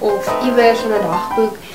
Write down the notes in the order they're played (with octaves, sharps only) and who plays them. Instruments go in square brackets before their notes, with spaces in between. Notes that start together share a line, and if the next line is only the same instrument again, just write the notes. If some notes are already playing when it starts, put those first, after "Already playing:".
Already playing: [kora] C4
[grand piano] C5
[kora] A3 C4 D#4 [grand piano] B4 D#5
[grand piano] C5
B4
C5
B4 D#5
A5 C6
G5 B5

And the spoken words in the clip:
of iewers in 'n dagboek